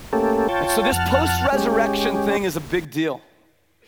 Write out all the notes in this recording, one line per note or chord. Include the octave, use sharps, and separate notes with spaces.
A3 A#3 C#4 G4 A4
F4 C#5 G5 A5
F2 F#5 A5 F6
G#3 C#4 G4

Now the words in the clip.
And so this post-resurrection thing is a big deal.